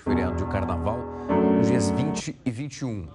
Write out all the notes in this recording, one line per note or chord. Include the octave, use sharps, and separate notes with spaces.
E1 E2 B2
F#2 F#3 A3 D4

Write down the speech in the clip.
o feriado de carnaval, nos dias 20 e 21.